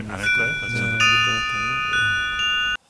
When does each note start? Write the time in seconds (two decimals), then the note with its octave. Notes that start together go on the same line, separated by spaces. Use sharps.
0.23 F#6 D7
1.00 D#6 A6 D7 D#7 F7
1.93 F#6
2.39 F7